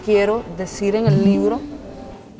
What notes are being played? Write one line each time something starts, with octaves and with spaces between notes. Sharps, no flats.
D3
A3
G3
D4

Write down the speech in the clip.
quiero decir en el libro